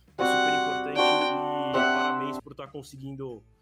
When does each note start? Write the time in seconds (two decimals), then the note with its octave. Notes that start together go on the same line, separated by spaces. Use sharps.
0.19 G3 C4 F#4 F#5
0.96 D4 F#4 C5 G5
1.74 C4 G4 C5 E5 F#5